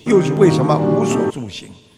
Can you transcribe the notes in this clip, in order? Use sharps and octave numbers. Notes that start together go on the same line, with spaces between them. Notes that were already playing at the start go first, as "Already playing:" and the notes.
D#3 G3 C4 D#4
D#3 G3 A#3 D#4 F#4
A#2 G3 D4 F#4
F#3 A3 C4 D#4 G4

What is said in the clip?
又是为什么无所住心？